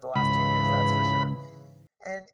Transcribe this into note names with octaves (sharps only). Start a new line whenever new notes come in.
C#2 G#2 C#3 E3 B5